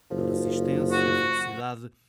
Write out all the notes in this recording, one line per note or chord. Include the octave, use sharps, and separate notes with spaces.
F#1 F3
F#4